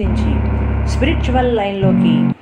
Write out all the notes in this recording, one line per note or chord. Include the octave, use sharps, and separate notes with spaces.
C#2 G#2 A3
C#3 F#3 A#3